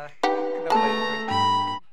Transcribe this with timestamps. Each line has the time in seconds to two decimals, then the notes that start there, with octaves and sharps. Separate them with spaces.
0.23 D#4 G4 B4 F#5
0.70 G#3 A3 A5 A#5
1.28 G2 G5 B5